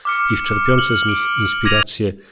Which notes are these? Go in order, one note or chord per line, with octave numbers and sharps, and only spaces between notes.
D6 F6 C#7
F6 F#7
D7
D6 G#6 A#6 D#7 F7 F#7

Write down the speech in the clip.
i w czerpiące z nich inspiracje